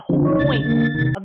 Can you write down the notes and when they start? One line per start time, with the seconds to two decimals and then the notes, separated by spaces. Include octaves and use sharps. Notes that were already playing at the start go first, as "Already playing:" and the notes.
0.09 D3 F3 C4
0.25 D#4 C#5
0.39 D2 C#3 A6
0.64 D3 A3 A#3
0.95 C3 D#3